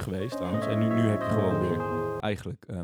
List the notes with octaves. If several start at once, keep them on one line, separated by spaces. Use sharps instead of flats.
C#5
C#4 C5 D#5
A2 D#5
C#5 E5
E4
F#3 C#5 E5
C#4
C5 D#5
A2
D#3 G#4 C5
E2
G#4 C5
E2